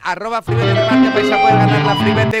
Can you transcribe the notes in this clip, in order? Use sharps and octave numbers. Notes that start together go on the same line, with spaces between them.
A#2
G3
E5
C4
C5
G#4
G5
B1
D3
B5
A2
C3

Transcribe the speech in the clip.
arroba FreeBet de Remarca vais a poder ganar la FreeBet de